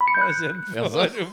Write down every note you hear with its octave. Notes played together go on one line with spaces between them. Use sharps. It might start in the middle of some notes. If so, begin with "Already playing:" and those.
B5
C#7
G6
F#6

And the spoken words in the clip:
Han er kjent for?